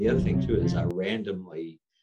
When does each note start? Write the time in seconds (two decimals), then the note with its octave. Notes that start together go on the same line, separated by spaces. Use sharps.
0.04 D1 A#2 F3
0.18 D1 F#2 E3 F#3
0.31 C3 F#3
0.45 E1 G2
0.60 C3 D#3 F3
0.72 B1 F#2 E3